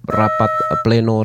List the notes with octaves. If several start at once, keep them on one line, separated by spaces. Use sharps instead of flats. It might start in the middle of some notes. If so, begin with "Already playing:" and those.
D#5 E6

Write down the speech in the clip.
rapat pleno